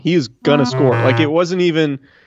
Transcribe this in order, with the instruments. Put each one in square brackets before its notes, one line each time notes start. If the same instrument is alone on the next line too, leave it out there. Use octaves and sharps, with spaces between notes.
[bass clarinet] B3
C3
A#2